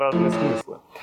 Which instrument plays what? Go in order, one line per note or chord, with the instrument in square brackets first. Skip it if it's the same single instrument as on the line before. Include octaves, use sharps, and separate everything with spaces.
[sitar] G#2 [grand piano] F3 A3 E4
[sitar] A2